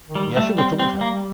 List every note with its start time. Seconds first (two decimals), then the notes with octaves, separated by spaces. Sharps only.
0.08 D#3
0.15 G3
0.37 G3 A3
0.58 C4
0.79 C4
1.01 A#3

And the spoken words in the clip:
也是个忠臣。